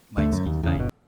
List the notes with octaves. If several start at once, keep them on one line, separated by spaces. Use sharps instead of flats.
D2 D3 A3
F#2
D#2
E2 C#3
G1 B2